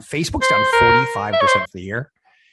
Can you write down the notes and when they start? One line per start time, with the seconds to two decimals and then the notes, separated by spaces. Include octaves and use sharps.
0.41 C5
0.72 A#4
1.33 E5
1.41 C#5
1.47 C5